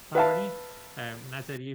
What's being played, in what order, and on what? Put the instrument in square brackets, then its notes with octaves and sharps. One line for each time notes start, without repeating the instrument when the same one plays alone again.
[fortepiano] B4 E5 F5 A5